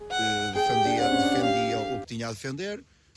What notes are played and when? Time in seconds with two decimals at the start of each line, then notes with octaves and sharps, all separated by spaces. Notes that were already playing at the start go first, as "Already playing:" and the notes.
Already playing: G#4
0.11 F#5
0.55 G#4 G5
0.66 G#4
0.70 G4
0.85 D4
1.00 C4 F#5
1.11 C#4
1.22 D4
1.34 G4
1.44 G4 F5